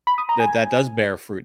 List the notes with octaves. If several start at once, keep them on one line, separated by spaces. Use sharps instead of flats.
B5
D#6
A#5
G#5